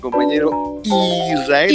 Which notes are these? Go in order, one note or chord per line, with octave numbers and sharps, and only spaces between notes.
D4 F#4 B4 D5 A5 B5
G#5 A#5
E4 G4 C5 G5 A5
D#5
D#5 F5
E5 F#5
F5 G5